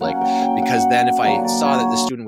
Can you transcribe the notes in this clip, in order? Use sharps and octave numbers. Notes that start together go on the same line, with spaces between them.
F#3 A#3 C#4 F#5
G5
G5
F#5
D3 F#3 A#3 F#5
D5
C#5